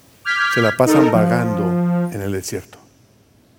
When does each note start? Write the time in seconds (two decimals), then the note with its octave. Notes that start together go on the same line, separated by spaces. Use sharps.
0.25 D6 F6 G6 G#6 B6
0.86 D#4 A4 A#4
1.14 F3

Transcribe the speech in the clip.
se la pasan vagando en el desierto.